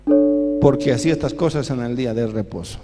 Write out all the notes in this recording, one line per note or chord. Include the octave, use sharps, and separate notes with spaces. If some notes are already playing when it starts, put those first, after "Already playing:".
D4 A4 C#5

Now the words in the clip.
porque hacía estas cosas en el día del reposo.